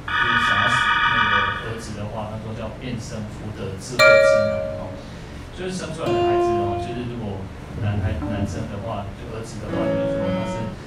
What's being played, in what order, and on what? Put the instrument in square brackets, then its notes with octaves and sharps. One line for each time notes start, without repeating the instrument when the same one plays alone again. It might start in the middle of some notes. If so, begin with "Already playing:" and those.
[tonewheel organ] A#5 D6 D#6 F#6 G#6 A6
[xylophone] C#5 D#5 D6 F6 D7
[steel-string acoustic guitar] F4
[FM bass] G#2
F#2
D#2
D4
F2
[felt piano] E3 C#4 [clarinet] F#3
[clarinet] F#3